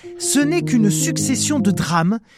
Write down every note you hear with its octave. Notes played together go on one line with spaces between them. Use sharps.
F4
F4
D#3
D#3
D#3
C4
G#2
G#2
F3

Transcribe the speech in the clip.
Ce n'est qu'une succession de drames,